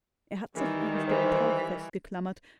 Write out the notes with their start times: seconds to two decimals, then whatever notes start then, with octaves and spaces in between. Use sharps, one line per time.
0.55 D#3 E3 G3
1.08 E3 C5